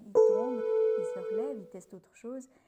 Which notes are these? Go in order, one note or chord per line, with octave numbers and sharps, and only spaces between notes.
A4 B4